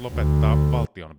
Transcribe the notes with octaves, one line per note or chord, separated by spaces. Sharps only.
D2 D3